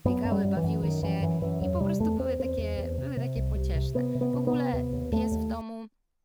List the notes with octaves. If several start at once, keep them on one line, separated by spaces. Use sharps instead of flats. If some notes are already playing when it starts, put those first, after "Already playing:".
F#2 B3
F#2
G3
F#2
E3
F#2
F#2 D#3
F#2 E3
F#2 E3
F#2 E3
E2 F#3
C3 G3
E2 A3
E2 C4
E2 C4
E2
E2
C3
C3
C2
C3
C3
C3 B3
C3
B3
C3
B3
C3
D#2 B3
D#2
D#2 A3
D#2